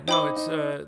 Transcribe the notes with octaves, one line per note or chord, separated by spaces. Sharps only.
D#4 C5 G5 B5 D6
D#4